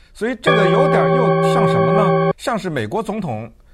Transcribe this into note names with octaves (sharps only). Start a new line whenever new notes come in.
E3 G4 C#5 G5 C#6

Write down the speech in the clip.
所以这个有点又像什么呢？像是美国总统，